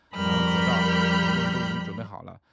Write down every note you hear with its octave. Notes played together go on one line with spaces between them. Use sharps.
F2 G3 A#4 B5 F6 G6